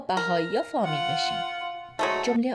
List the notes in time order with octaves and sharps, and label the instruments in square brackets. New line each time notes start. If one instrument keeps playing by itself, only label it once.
[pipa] A#4
[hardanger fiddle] F4 F#5
[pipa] F#3 G#3 A3 [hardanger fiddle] A4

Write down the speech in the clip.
بهایی ها فامیل بشیم. جمله